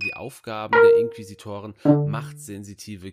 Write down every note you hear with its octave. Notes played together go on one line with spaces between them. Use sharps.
D#7
A#4
D3